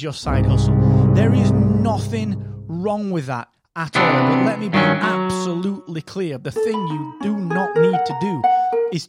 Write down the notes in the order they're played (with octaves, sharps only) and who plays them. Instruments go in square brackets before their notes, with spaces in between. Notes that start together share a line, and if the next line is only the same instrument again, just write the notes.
[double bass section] C2 G#2
[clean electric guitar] C3 E3 B3 C4 D4
G2 D#3 F#3 C#4
F#3
[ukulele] A4
B5
D#4
C#4
G#4
A#4
F#5
A#5
F#5
A#4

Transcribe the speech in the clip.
your side hustle. There is nothing wrong with that at all. But let me be absolutely clear the thing you do not need to do is